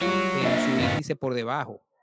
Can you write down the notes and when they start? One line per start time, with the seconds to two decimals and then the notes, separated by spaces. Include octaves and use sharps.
0.01 F#3 G3 F4 C#5
0.42 F3 A#3 D4 E5
0.79 A1 D#3 B3 F4 B6